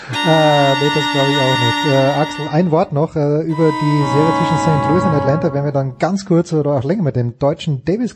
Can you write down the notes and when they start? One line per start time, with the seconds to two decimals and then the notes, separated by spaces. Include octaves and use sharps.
0.11 D4 A#5
3.54 D#4 B5
4.01 F#1 B1 G#2 C#4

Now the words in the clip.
Äh, nee, das glaube ich auch nicht. Äh, Axel, ein Wort noch äh, über die Serie zwischen St. Louis und Atlanta, wenn wir dann ganz kurz oder auch länger mit dem deutschen Davis